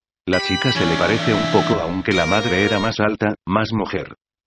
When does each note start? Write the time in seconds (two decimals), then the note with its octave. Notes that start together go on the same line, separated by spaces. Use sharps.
0.34 G4 B5
0.76 E3 C#4 D4
1.19 E5
2.12 A#3 A#4